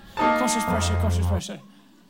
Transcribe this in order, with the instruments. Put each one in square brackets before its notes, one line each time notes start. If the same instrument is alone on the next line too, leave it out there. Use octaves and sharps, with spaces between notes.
[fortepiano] A#3 D#4 A5
[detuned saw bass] F2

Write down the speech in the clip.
Korsets pressure, korsets pressure.